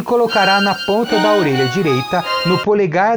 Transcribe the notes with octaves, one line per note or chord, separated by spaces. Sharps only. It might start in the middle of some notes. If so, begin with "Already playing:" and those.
F6 G6
D#4 F#5 G5 F#6
F#4 F#6
G#5 D#6
C5 D#5 C6 F6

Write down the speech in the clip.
colocará na ponta da orelha direita, no polegar